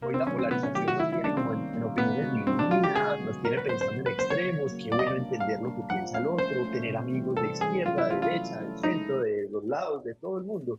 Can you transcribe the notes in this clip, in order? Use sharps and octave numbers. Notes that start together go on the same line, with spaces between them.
C3 A#3
C4
D#3 F#3 A3 C#4
C4
C3 B3
C#4
D#3 F#3 A3 G4
F#4
D#3 E4
E4
G3 A#3 C#4 D4
C4
D#3
G3 A#3 C#4
B2 B3
G#3 C#4 F#4
B2 C4
D4
G#3 C#4 F4 F#4
G4
D3 G#4
F#3 B3
D3 A#4
B4
F#3 B3 C5
C5
C#3
B4
F#3 A#3 C5
C#5
C#3
F#3 A#3
G3 D5
D#5
D5
A#3 D4
G3 F5
A#3 D4
F3 F#5
A3 C#4 F5
F3 C5
A3 C#4
C3
E3 G3 C4
C3 A4
E3 G3 C4 G#4
F#3 F4
E4
A3 C#4 E4 F4 A4
F4
F#3
A3 C#4 E4 A4
G#3 D#4